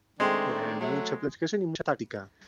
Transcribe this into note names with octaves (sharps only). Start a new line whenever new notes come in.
D#3 G#3 A3 C4 D4
F#3 A3